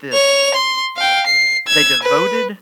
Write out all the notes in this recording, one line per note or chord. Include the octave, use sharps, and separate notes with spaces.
C#5 F7
C6
F5 G5
C7
E6 G#6
B4